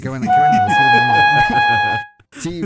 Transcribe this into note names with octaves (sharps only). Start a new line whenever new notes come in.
F#5
G#5
G#5
G#5